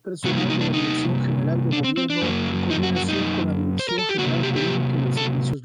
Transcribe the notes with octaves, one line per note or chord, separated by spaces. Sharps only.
C3 G3 A#3 F#4
D#4
D#4
D4
D#4
D4
C4
C4
D4
F#2 F#3 A#3
D#4
F#4
F#4
D#4
C5
A#4
A4
G4
C3 F#3 A#3 F#4
G4
G4
A4